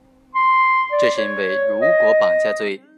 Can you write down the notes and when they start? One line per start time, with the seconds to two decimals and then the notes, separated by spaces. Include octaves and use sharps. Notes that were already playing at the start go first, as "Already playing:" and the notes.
0.35 C6
0.92 D5
1.17 C#5
1.81 D#5